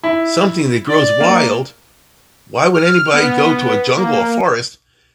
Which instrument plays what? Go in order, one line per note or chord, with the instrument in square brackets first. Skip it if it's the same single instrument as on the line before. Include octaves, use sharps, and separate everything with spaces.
[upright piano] E4
[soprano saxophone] D5
[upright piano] A#3
[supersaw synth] F6
B3
A#3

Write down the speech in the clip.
Something that grows wild. Why would anybody go to a jungle or forest